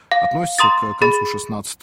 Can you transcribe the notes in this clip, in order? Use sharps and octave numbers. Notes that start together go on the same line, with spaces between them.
F5
A#5 C6 D#6 A6
G#4 B5 A6